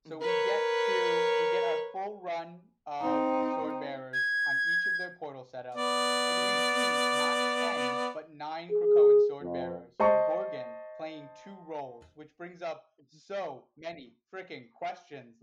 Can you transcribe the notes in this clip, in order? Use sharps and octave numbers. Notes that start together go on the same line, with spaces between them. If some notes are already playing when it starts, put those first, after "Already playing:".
A#4 B4 C#5
C4 D#4
G#6
B3 D5
G#4
F2
C5 D#5 A5 C#6